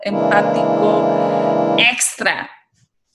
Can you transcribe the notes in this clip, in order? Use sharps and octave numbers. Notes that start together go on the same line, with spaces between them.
C#3 E3 G#3 A#3 D4 E4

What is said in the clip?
empático, extra.